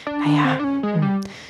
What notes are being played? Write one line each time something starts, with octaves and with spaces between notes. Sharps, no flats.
D4
D4
C4
D4
C#4
G#3
G3